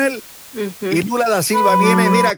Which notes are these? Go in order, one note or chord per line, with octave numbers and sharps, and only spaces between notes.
B4
F#3
D4
B4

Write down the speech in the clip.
él. Y Lula da Silva viene, mira,